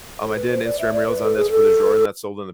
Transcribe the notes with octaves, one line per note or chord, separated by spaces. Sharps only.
A4
B4
C5
D5
E5
D5
B4
A4
G#4
A4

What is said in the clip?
Um, I did an Instagram reels on this for the Jordan that sold in the